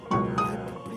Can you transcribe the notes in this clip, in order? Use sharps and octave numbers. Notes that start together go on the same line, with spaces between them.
C#2 B2 F#3 C#6
D#6